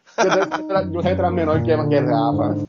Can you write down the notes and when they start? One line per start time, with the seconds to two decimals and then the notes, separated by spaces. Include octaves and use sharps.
0.24 D#4
0.50 D#4
0.75 F#2
1.03 F#2
1.28 A#3
1.53 A#2
1.80 D3
2.06 D3
2.32 G#2